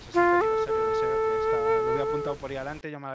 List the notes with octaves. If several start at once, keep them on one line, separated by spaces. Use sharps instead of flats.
F4
A4
A4